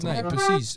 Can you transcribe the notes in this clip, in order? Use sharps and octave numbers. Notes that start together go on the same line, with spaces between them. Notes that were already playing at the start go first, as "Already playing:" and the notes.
A3
A#3
F3
E3
G4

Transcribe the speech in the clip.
toch? Nee, precies.